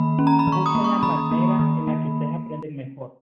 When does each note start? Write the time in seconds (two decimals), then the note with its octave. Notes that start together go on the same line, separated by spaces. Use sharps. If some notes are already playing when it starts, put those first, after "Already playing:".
Already playing: D#3 A#3 B5
0.19 C#4
0.27 A#5
0.39 B5
0.47 D#3
0.52 C#6
0.66 D#6
0.75 A#3
0.84 C#6
1.03 D#3 B5
1.31 A#3
1.59 D#3
1.87 A#3